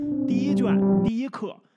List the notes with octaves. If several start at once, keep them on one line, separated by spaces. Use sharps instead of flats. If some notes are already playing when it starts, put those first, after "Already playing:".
Already playing: D4
C4
G3
G3
G3
G3
F3